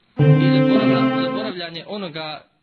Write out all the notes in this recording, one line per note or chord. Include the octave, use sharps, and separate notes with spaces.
D3 C4
C3 A3